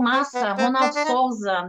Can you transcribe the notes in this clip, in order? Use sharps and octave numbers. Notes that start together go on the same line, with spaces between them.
C4
B3
C4
D4
D4
D#4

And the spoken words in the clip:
Massa, Ronaldo Souza,